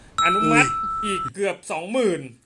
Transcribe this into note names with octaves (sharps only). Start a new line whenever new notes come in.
E6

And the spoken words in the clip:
อนุมัติอีกเกือบสองหมื่น